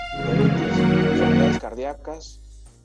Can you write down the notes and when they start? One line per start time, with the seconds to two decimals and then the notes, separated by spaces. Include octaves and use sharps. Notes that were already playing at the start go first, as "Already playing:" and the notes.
Already playing: F5
0.10 F2 C#3 E3 G#3
0.45 F#2 D#3 F#3 A#3 F#5